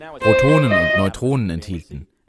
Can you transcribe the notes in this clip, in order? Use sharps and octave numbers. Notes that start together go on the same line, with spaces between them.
C5
D#5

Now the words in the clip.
Protonen und Neutronen enthielten.